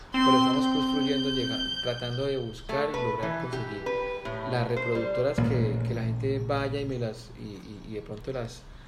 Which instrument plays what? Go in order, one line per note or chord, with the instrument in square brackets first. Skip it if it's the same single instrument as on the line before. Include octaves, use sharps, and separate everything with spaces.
[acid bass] C4 [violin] C6
[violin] G6
[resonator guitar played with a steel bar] A3
B4
E3
G4
B4
A2
C5
G3
[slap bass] A1 A#2 A#3